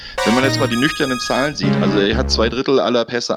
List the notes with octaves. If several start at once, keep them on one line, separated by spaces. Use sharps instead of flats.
C5 C#5 F#5 A#5 B5 D6
A#2 D#4 A#6
D#6 G#6
C#3 G3 G#3
C#2